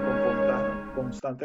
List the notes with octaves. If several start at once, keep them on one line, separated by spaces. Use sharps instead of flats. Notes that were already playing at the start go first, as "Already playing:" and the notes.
Already playing: D#3 G#3 C#4 C#5